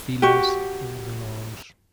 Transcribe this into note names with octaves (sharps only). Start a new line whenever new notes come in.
F#4 G4